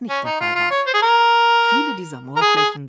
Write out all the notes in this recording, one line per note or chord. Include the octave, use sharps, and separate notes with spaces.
C#4
D#4
F4
F4
C#5
C5
G#4
A#4
A#4
G#4
G#4